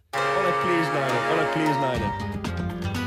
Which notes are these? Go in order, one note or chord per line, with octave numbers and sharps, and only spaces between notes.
A#2 C#3 G4 C5
D#4 D#5 D6
A#5